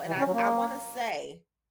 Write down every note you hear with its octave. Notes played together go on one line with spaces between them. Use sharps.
E3
C3
C#4
F#3
A#3